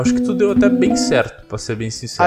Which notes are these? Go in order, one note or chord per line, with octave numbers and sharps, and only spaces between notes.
B3
B3 C4
D#4 F5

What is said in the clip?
Acho que tudo deu até bem certo, pra ser bem sincero.